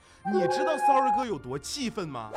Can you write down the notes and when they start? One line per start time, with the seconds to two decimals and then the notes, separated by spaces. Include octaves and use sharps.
0.25 G5
0.33 F#4
0.40 C5
0.48 G#5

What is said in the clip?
你知道 Sorry 哥有多气愤吗？